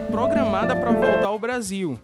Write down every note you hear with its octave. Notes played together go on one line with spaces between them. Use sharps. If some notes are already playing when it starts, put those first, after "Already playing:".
Already playing: A3 D5
G2
E5
G2
F3 D5
A3
C5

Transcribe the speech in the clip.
programada para voltar ao Brasil.